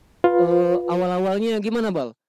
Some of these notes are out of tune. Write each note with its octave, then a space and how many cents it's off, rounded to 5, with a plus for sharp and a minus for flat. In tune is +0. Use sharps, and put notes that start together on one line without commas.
F4 +10 B4 +0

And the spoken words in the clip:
eh awal-awalnya gimana, Bal?